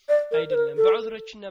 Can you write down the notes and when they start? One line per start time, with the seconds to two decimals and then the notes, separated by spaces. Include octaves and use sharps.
0.09 D5
0.31 A#4
0.50 C5
0.54 A#4
0.77 A4